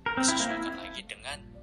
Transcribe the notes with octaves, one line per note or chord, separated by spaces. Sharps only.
A#4
C4
E4
A#3
E4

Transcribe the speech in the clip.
Disesuaikan lagi dengan